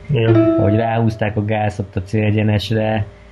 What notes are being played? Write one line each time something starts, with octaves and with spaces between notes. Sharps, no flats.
F4
E4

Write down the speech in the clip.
Igen. Ahogy ráhúzták a gázot a célegyenesre.